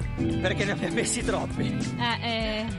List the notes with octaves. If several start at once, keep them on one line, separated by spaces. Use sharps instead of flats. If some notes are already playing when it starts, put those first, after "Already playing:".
Already playing: E1
E2 B2 A3 E4
D3
A3 E4
F2
C3 G#3 B3 D4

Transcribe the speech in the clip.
Perché ne abbiamo messi troppi. Eh, eh.